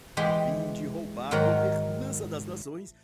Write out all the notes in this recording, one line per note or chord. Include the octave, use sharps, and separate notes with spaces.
E3 G#3 G4 G5
G#2 D#3 F#3 A#4 F#5